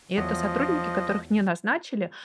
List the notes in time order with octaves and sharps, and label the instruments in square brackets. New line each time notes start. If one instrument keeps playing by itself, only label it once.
[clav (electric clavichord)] E2 F#3 [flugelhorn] F3 [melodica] D#5